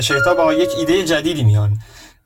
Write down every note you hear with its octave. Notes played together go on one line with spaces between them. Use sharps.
C#5 F6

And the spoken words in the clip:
شرکت‌ها با یک ایده جدیدی میان.